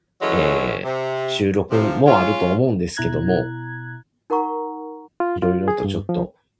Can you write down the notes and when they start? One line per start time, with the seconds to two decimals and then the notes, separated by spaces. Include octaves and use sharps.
0.21 E3 F#3 G#3 A3 C#4
0.84 C3
1.70 C3 F3
2.06 G#3 C#4 F4
2.97 B2 E4 A#5 F#6 G#6
4.30 D#4 A#4 F#5 A#5 C#6
5.20 F4
5.42 F4
5.68 G#4
5.84 G2
6.09 F3